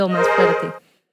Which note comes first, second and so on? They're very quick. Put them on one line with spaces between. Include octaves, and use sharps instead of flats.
D#5 C5 A#4 G#4